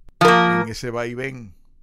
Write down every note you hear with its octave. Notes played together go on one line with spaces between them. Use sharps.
F3 A#3 A#4